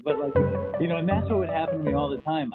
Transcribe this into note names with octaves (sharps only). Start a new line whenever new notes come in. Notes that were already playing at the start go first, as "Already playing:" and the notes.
A4
F#2 C#3 G3 B4
C#5
D5
D5
F#2 C#3 G3 D5
E5
D5
C#5
E2 D3 A3 B4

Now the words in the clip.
But like you know, and that's what would happen to me all the time.